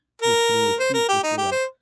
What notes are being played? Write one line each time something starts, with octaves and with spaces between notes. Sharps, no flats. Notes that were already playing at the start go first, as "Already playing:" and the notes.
A#4
C5
A#4
G4
D#4
G4
C5